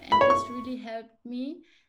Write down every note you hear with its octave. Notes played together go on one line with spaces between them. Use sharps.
B5
C#5
C#6